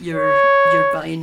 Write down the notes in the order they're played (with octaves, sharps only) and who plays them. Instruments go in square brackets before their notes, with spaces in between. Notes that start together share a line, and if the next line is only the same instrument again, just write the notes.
[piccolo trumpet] C#5